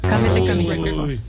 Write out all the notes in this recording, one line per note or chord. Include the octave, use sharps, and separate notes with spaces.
F#2
A#2
F#2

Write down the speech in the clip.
Cámbiate de camiseta.